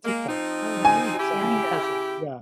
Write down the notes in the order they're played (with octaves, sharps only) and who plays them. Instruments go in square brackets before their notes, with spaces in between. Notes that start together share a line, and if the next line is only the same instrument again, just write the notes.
[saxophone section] G#3 A#3
F3 C4 D#4
[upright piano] G#5
[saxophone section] C#3 E4 G4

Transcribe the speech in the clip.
TikTok. Oh, mm-hmm. right. TikTok yeah. Yeah. yeah.